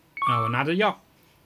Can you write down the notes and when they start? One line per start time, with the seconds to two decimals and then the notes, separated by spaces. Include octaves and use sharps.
0.17 C#7
0.22 C#6
0.27 D6
0.31 E6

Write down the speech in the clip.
啊，我拿着药，